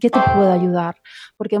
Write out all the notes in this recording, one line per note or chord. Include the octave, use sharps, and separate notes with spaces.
A3 C4 G4 C5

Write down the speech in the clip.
qué te puedo ayudar? Porque